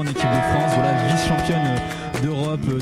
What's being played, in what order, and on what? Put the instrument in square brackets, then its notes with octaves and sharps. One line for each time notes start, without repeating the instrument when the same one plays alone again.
[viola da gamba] E3 [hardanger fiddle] D4 D#5 [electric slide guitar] F#4 E5 [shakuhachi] F#5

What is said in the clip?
en équipe de France. Voilà, vice-championne euh, d'Europe euh,